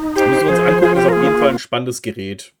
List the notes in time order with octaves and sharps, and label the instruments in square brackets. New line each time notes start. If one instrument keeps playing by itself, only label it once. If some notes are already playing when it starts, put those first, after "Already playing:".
Already playing: [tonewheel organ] D#4
[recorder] G4 [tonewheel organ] C5
[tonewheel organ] F3 [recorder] G#4
[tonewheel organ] F4 [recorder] G#4
[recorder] G4
A#4
[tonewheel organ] A#3 [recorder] G#4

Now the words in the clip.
Müssen wir uns angucken, ist auf jeden Fall ein spannendes Gerät.